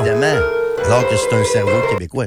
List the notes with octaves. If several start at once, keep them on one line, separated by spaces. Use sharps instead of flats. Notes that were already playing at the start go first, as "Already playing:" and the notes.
Already playing: A2 F3 A3 G#4
A#4
A#2 G3 A#3 B4
C5
B4
B4
C3 D#3 G3 C5
A#4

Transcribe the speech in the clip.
évidemment. Alors que c'est un cerveau québécois.